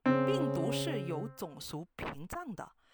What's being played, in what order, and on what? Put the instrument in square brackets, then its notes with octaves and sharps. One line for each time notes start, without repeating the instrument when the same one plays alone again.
[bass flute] C#3 [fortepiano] C4